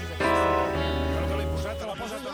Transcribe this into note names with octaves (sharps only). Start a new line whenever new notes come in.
G#2 G3 E4
D#2 C#4